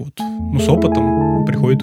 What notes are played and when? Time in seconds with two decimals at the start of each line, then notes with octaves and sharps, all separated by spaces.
0.19 A3 G#5
0.39 E2
0.59 A3 G#4
0.77 E4 E5
0.92 G#5
0.97 E4
1.07 G#5
1.17 D3 A5
1.35 G#3
1.55 C#3